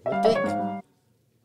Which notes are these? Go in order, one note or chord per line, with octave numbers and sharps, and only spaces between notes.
E5
G3 F5
E5
A#1
C#5
G#2 F5
G3